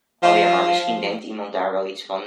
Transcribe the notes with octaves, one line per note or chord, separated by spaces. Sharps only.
F3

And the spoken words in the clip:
oh ja, maar misschien denkt iemand daar wel iets van.